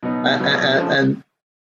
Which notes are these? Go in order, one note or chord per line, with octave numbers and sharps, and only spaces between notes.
B2 F#3 B3 D#4
B2 F#3 B3 D#4
C#3 F3 A3 D4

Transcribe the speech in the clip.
And,